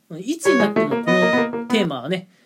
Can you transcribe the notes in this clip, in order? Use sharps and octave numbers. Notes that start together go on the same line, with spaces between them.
G3 C#5
G#3
A3
A#3
B3 D#5
A#3
B3
A#3
A#3
B3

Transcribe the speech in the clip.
いつになってもこのテーマはね